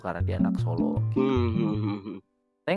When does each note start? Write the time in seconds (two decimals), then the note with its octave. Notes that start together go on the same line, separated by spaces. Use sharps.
0.20 F#2
0.39 F#3 A3 C4
0.58 A#2
0.78 A3 D4
0.96 A2
1.16 A3 D4
1.36 F#2
1.54 D#3 G3
1.74 A2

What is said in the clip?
karena dia anak Solo hmm, hmm, hmm, hmm. Tapi